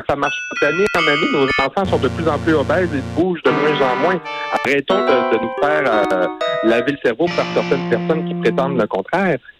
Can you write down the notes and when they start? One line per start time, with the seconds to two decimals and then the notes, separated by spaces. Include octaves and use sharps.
0.23 F#6 E7
0.56 F6 B6 D#7
0.96 D6 D#6 C7 C#7 F#7 G7
1.48 A6 C#7 D#7
1.85 F2 A#2
3.45 D3 D#3 G3 B3
4.25 A4 D5
4.90 B3 F#4 B4 E5 E6
5.07 C5 G5 B5 C6
5.58 G4
5.92 D#4 F#4 F#5 D#6
6.41 B4 D#5 E5 D#6
7.27 F3 D5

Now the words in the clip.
que ça marche pas d'année en année. Nos enfants sont de plus en plus obèses et bougent de moins en moins. Arrêtons de, nous faire euh, laver le cerveau par certaines personnes qui prétendent le contraire.